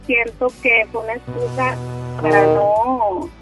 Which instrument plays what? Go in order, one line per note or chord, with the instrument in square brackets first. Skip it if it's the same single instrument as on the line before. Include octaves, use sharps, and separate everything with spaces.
[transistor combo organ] B2
[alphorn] D#3